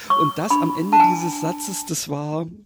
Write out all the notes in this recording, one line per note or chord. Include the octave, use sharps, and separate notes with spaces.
C#5 C#6
D4 B5
D4 A5
G#5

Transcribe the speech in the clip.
und das am Ende dieses Satzes, das war